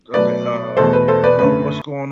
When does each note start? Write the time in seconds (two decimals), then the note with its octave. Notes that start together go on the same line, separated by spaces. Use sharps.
0.14 B2 F#3 A3 B4 D5
0.77 E2 B2 A3 A4 C5
0.93 B4
1.08 A4 C5
1.24 B4 D5
1.39 F#2 D3 A3 B4